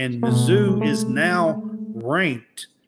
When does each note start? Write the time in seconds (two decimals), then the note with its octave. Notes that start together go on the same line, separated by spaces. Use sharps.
0.23 A#3
0.28 B2 A3
0.68 G#3
0.81 A3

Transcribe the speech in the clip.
And Mizzou is now ranked